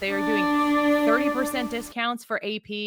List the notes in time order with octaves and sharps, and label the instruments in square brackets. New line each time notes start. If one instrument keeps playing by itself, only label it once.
[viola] D4 D5